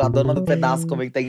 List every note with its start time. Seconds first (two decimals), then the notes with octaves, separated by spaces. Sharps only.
0.03 A#2
0.14 B2
0.25 C3
0.36 F#3
0.47 E3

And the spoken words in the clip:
A dona do pedaço comenta Sim!